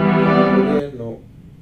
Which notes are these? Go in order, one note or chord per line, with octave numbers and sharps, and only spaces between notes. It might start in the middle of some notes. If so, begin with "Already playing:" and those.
Already playing: E3 G3 B3
D5